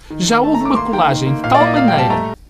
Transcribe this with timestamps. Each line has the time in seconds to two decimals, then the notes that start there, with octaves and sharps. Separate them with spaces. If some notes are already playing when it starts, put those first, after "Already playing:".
0.10 D#3
0.26 D#3
0.43 A3 A5
0.55 A#5
0.60 A3 D6
0.76 A#3 C6
0.93 D#3 G5
1.10 D#3
1.26 A#3
1.44 A#2 F5
1.54 D5
1.60 A#3
1.66 D#5
1.76 A#3 F5
1.88 G5
1.94 G3 A5
2.10 A3 A#5